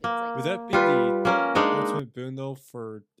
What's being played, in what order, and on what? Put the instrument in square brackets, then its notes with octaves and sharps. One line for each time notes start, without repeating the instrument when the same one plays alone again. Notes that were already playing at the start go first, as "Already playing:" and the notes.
[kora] A#3
G3 F4 B4
A#3 C#4 A#4
G#3 D4 D#4 D#5